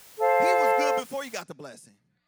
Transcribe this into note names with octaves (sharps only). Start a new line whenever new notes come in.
A4 C5 F5